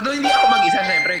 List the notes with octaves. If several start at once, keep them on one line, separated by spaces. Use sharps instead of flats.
G5
C7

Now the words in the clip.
Though hindi ako mag-isa, syempre